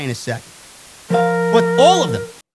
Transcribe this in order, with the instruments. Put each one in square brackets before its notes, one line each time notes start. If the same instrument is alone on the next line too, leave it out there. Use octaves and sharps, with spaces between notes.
[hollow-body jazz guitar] F3 F5 [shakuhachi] A#4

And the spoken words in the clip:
in a second. But all of them,